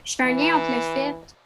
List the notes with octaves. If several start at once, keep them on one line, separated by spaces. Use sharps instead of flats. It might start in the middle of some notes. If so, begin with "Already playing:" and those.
E3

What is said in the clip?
Je fais un lien entre le fait